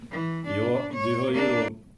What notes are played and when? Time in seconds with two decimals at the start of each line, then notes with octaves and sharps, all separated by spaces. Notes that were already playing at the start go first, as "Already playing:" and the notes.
0.11 E3
0.47 D4
0.93 C#5
1.31 A#3 D4